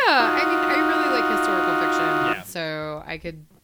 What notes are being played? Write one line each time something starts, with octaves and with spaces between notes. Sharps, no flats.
D#4 F4 F#4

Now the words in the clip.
Yeah, I mean, I really like historical fiction. Yeah. So I could,